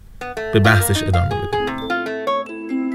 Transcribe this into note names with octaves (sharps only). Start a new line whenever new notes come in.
B3
A3
F4
A#3
D#4
F5
G#4
G#4
C3
F4
A3
C#5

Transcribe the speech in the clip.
به بحثش ادامه بده.